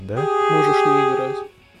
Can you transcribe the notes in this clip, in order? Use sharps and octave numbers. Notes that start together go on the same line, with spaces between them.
G4 G#4